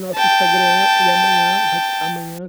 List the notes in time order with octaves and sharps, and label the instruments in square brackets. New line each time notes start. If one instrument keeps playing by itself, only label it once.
[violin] G5 A5